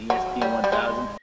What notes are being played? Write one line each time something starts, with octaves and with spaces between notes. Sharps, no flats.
F#3
G3
G3
G#3